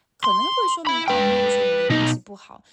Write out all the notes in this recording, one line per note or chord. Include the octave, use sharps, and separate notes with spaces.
C6
E4 B5
B4 G5
B2 D#4